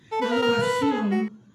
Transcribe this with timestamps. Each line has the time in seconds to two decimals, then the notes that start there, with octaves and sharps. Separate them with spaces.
0.12 A4
0.22 B4
0.32 A#4
0.43 A#4
0.62 B4
0.82 A4
0.91 G#4
1.12 F#4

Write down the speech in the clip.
La adoración